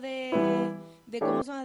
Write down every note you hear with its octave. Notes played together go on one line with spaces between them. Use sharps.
E3 G3 B3 E4
E3 A3 D4 G4 C#5